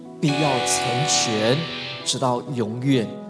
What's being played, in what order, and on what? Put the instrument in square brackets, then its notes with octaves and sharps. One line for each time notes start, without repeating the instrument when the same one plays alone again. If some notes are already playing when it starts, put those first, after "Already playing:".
[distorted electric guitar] C3 G#5 [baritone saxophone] F#4 [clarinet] D5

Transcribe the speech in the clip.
必要成全，直到永远。